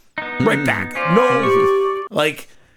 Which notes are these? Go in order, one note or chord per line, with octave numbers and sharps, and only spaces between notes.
B3 D#4
C#4 F4 C5 D5
G4 D5 C#6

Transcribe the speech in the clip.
Right back. No, like